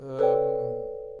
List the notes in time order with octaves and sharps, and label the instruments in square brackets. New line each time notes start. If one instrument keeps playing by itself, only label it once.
[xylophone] A4 B4 C#5 D5 G5